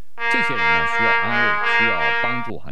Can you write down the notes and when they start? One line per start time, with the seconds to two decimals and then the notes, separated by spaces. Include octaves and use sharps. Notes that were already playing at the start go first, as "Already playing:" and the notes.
0.19 A#3
0.55 A#3
0.91 A#3
1.27 G#3
1.62 A#3
1.98 A#3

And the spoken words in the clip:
这些人呢需要安慰，需要帮助哈。